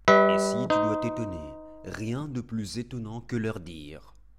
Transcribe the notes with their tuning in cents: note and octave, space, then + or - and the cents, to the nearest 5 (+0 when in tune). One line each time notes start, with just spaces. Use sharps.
G3 +0 B4 +0 E5 -40
D#4 +5 C5 -40